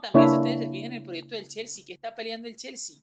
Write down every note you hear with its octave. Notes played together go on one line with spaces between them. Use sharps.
C#3 A#3 D4 E4 C#5